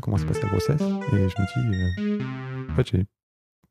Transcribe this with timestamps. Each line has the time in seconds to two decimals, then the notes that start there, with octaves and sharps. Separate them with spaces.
0.15 D#2
0.35 A4
0.80 G3
1.01 B4
1.36 F5
1.73 A#6
1.97 G#3
2.20 C3
2.68 D#2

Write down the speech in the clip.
comment s'est passée la grossesse et je me dis euh, en fait j'ai